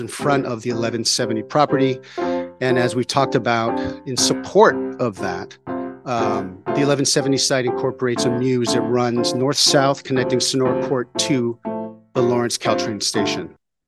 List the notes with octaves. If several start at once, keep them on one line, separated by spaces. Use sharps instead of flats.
D2 C3 G3
D2 C3 G3
C3 G3 C4
C3 G3 C4
F2 F3 C4 F4
F2 F3 C4 F4
F2 F3 D4 G4
F2 F3 D4 G4
C2 C3 G3
C2 C3 G3
C2 C3 G3 F4
C2 C3 G3 F4
C2 C3 A3 F4
C2 C3 A3 F4
G2 F3 C4 G4
G2 F3 C4 G4
F2 D3 A3
F2 D3 A3
D3 F3 C4 F4
D3 F3 C4 F4
D2 C3 F3
D2 C3 F3
A2 F3 A3
A2 F3 A3
G2 G3 C4 F4
G2 G3 C4 F4
G2 D3 A3 F4